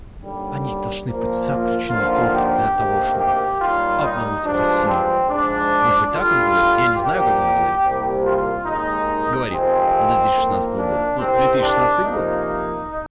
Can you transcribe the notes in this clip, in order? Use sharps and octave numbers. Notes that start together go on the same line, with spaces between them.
D#2 D3 G3
A#2 F3 A#3
F4
D#2 D3 F3 A#3 F4
G4
D2 C3 D#3 A#3
G4
D#2 D#3 G3 A#3 F4
D#4
G2 F3 G#3 D4
C4
G#2 F3 G#3 D4
D2 D3 G3 F4
A#2 F3 A#3 G4
C2 C3 G3 A#3
F4
D#2 D#3 G#3 D#4
F2 C3 D#3 G#3 C4
F2 D#3 A#3
D4
C2 C3 D#3 C4
D4
F2 C3 F3 A#3 D#4